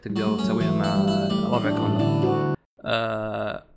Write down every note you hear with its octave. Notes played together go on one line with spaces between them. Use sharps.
G3
F#3
A3
C#4
F#3
E3 A3
E4
G3
E4
G3 A3
A2
D4
A1
D3 E4
D2 F#4